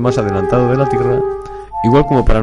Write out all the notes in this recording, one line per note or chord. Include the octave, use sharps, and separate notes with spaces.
G4 G#4
F5 A5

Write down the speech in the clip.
más adelantado de la Tierra, igual como para